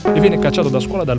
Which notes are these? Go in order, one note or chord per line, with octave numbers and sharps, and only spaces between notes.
G#3 F#4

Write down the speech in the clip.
e viene cacciato da scuola dal